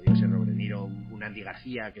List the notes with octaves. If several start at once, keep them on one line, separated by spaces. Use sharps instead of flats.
A#2 F#3 A3